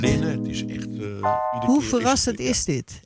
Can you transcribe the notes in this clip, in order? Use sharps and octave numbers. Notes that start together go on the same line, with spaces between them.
A#2 G#3 B3 D#4
D#5 F#5 A5 C6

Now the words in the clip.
linnen. Het is echt. eh Hoe verrassend het- is dit?